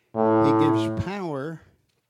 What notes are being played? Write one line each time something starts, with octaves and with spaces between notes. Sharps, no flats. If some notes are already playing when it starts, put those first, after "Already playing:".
A2